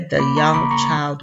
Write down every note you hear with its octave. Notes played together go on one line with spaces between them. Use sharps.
A#3 B5 D6
A#3 A#5 C#6
C#3 B5 D6
A#3 A#5 C#6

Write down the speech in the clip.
the young child